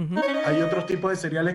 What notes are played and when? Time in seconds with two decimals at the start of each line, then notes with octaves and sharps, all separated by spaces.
0.16 D#4
0.22 C#5
0.28 C#4
0.34 D#5